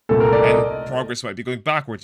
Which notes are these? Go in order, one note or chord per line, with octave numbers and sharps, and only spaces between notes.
C2 A#2 A3 A4
A#4
D5
D#5